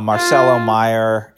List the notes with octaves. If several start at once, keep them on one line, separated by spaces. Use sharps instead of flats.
F4